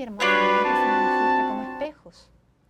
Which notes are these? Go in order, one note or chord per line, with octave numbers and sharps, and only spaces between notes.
G3 D4 F4 F#4 B4 C#5
C4 A5